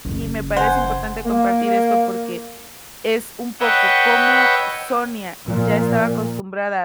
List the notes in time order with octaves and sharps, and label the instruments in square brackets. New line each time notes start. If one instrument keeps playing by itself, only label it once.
[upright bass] F#1
[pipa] C5 [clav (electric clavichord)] F#5 G#5
[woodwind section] A#3
[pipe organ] B4 C#5 D#5 E5 F#5 G5
[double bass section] A#2 [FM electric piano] F3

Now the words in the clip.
y me parece importante compartir esto porque es un poco como Sonia ya estaba acostumbrada